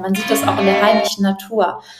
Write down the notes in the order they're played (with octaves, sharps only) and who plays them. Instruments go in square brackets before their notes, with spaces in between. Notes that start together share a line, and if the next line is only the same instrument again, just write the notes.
[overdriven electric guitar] B3 F4
[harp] C#4
[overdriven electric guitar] G#2
[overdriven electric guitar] A3 [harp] G4 D#5 F5
[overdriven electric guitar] A#4